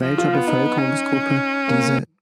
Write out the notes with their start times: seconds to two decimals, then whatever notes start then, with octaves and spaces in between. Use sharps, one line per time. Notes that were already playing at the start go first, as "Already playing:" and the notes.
Already playing: F3
0.18 F4
0.33 B3
0.47 D#4
0.78 C#4
1.68 A#3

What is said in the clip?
welcher Bevölkerungsgruppe diese